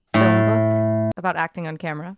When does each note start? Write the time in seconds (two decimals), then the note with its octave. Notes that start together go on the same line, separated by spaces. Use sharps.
0.14 A2